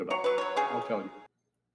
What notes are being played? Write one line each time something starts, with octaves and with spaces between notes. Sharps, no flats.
F#3 C#5
F#3 B4
F#3 C#5
C#3 G#4